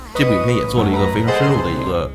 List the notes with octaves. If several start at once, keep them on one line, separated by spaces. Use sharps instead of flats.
B4 D#5 C#6 D#6
A1
F#2 F#3 A3
B4 A#5
G#4 A4 C5 D#5 F#5
C3 C6